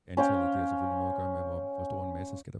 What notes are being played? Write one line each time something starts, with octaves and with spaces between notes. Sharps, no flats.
C#4 C5 F5 G5